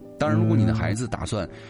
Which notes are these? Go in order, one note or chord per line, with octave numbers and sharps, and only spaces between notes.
A2